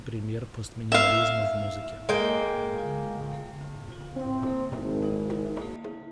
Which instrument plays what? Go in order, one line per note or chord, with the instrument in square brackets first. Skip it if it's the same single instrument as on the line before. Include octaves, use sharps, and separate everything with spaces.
[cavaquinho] E5 F5
[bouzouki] G#3 A#3 G5
[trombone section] C4
G#1